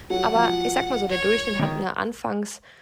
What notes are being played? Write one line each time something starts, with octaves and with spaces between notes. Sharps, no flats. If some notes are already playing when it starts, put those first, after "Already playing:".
F#3 F#5
F3
C#5
D#3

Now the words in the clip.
aber ich sag mal so, der Durchschnitt hat eine anfangs